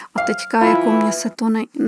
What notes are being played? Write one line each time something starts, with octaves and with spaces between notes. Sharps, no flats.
F5
E3 E4 F4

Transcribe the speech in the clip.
a teďka jako mě se to ne,